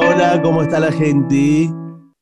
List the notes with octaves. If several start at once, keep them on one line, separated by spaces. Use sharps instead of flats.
E3 C#4 D5 A5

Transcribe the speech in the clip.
hola, ¿cómo está la gente?